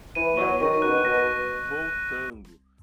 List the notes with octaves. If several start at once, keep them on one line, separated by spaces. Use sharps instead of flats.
E3 D#7
F#3 C#6
D#3 C#6
B2 F#6
B2 A#6